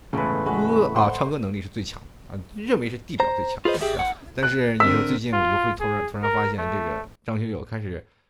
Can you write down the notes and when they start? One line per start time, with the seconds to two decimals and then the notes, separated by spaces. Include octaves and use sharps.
0.13 G1 E2 A2 C#3 G#3 A3 B4
0.46 G#3 F#4 B4
0.96 C5 F#5 C6
3.20 C5 A#5
3.65 F4 G#4 B4 C5 D#5
3.81 G4 G#4 E5
3.99 F#5
4.43 F#6
4.80 D3 C4 A#4 E6 B6
5.33 F4
5.80 G#4
6.23 A#4
6.58 A3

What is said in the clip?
歌啊唱歌能力是最强啊，认为是地表最强，但是你说最近我就会突然突然发现，这个张学友开始